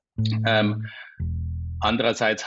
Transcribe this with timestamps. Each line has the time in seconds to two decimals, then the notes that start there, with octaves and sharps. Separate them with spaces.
0.18 A2
1.20 E1